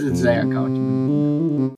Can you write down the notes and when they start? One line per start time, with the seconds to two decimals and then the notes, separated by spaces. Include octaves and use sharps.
0.09 F2
0.37 D3
0.42 C3
1.07 D3
1.39 E3
1.49 D3
1.57 C3